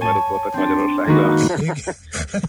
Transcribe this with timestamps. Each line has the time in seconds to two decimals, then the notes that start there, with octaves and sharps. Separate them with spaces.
0.01 C#5 G#5 A5
0.54 C4 D4
1.07 D#3 G#3 A#3 D#4 F#4 B4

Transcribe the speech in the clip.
haverok voltak Magyarországgal.